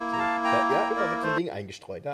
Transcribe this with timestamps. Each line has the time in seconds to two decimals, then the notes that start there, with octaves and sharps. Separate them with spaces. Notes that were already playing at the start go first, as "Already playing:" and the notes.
Already playing: A#3 E4
0.13 A#5
0.18 F5 A5
0.44 G5 A#5
0.70 G5 A#5
0.96 A#4 D5
1.22 A3 C5